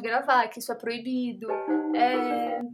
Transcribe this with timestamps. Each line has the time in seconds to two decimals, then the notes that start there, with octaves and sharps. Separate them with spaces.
1.48 G4 B4 C#5 D#5 G#5 A5
1.68 D#4 C5 F#5
1.93 B4
2.13 F4 G#4 A#4 B4
2.31 D4 D5
2.47 B4 F5 G5